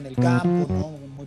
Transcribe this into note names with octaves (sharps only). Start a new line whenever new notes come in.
B2
F3
F#2